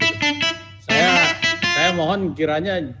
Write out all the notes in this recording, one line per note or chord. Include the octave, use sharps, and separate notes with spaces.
E4
D4
E4
A3
B3
C4
D4
E4
E4
F4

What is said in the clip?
gitu. Saya saya mohon kiranya